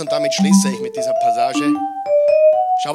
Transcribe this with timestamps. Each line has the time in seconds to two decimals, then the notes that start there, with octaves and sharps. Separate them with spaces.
0.07 E5
0.38 G3
0.51 B5
0.73 A4
0.97 E5
1.16 F5
1.55 D4
1.75 G5
2.06 D5
2.28 D#5
2.53 F#5